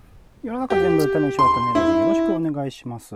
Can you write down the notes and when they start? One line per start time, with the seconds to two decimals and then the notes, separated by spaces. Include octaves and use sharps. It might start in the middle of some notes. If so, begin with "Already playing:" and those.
0.70 G4
1.39 C6
1.75 E4